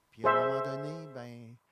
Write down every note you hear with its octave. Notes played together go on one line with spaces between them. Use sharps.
G#4 C5 E5